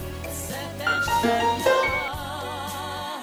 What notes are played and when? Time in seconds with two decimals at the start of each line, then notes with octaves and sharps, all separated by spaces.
0.87 F6
1.08 A#5
1.23 A#3
1.40 A#5
1.66 C5
1.83 C#7